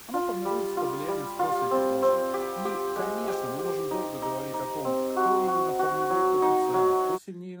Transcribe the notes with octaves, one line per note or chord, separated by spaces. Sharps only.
F4
G3
F4
G3
F4
C4
C4
G4
G4
G#3
G4
G4
D#4
D#4
D#4
C4
F#4
F#4
F#4
F#3
D#4
F#3